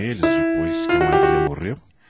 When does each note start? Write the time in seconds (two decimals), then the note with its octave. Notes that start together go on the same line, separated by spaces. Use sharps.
0.23 E4
0.89 F4
1.01 F#4
1.12 G4
1.23 F#4